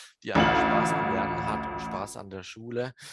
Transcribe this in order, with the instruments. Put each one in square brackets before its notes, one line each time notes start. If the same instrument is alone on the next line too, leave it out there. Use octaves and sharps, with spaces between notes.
[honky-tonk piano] A1 D2 F4 F#7